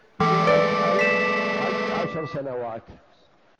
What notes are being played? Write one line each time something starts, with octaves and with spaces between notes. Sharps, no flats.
E3 G#3 A3 D6
B4 D5
B6 E7